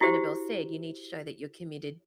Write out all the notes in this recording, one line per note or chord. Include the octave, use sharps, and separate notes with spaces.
E4 F#4 G4 C5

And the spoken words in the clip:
Annabel said, you need to show that you're committed